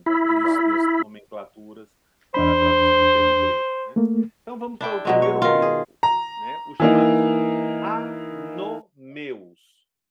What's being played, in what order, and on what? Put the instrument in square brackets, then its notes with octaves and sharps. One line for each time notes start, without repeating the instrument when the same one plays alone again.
[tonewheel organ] E4
[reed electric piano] E2 D4 B5 [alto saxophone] C5
[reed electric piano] A3 A#3
[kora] D4 E4 G5
B2 F#3 G#3
C#5
D#3 F4
G#4
[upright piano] A#5
E3 A#3 D#4